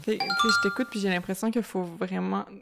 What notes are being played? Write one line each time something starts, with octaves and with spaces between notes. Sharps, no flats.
G5
F6
D6
F6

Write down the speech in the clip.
Tu sais, je t'écoute puis j'ai l'impression qu'il faut vraiment